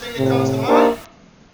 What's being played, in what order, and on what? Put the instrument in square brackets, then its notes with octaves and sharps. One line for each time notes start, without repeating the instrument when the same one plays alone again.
[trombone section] A2 C3
A#3 D4 D#4 G4 A#4 C5